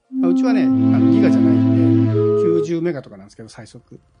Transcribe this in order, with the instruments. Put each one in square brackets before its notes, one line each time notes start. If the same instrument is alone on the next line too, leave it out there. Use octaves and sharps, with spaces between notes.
[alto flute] C4
[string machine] A2 E4
[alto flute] G#4